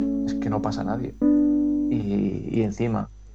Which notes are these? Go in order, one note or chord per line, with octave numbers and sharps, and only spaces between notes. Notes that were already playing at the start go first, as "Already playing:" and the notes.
Already playing: A3 C#4
B3 D4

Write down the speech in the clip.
es que no pasa nadie. Y, y encima